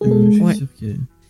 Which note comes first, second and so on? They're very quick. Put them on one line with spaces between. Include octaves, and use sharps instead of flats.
G#4 G#3 A4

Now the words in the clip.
Euh, je suis Ouais. sûr qu'il